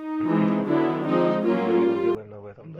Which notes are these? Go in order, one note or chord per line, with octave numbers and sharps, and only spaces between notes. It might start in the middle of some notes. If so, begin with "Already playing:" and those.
Already playing: D#4
E3 G#3 C4
D3 F#3 B3 D4 E4
F3 G#3 C4 D#4
F#3 A#3 C#4 F4
G3